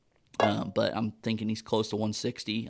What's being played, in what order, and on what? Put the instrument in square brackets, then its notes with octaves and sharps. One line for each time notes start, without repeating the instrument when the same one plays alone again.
[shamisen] C#5 F5